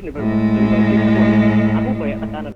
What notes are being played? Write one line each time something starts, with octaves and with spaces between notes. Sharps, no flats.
A2 G#3